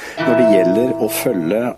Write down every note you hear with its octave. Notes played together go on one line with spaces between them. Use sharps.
A#2 E3 E4 E5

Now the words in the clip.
når det gjelder å følge